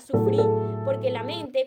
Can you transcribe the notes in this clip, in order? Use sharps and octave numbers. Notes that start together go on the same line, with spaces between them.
A2 F#3 A3 A4
G#4
A4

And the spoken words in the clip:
sufrir. Porque la mente,